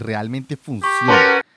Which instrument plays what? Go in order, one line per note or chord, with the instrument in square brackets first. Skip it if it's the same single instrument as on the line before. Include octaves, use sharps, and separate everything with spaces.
[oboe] G4 [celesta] C#6
[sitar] C#4 F#4 A#4 [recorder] B4 [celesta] A5 C6 A6